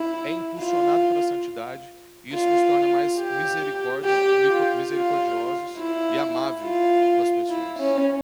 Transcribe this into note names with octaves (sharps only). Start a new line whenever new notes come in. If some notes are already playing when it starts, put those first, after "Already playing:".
Already playing: E4
F4
F4
G4
G4
F4
F4
E4
F4
E4
C#4